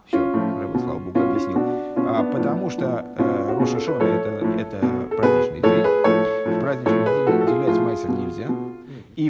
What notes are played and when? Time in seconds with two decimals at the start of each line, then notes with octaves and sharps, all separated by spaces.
0.13 C#4 F4
0.34 A2 F3
0.74 B2
1.15 B2 C#4 F4
1.35 C#4 F4
1.55 B2 D4 F#4
1.96 B2 C#4 F4
2.17 B3 D4
2.37 A2 F3
2.78 A2 F3
3.19 B2 C#4 F4
3.48 F#4
3.60 B2 G#4
3.75 A4
3.87 B4
4.00 A2 F3 A4 C#5
4.42 A2 F3
4.82 B2
5.11 A4
5.23 B2 G#4 B4
5.63 A2 F3 A4 C#5
5.84 G#4 B4
6.04 A2 F3 A4 C#5
6.45 A2 F3
6.86 A2 F3 A4 C#5
7.06 G#4 B4
7.27 A2 F3 F#4 A4
7.41 A4
7.47 F4 G#4
7.67 A2 F3 F4 G#4
8.08 B2
8.49 B2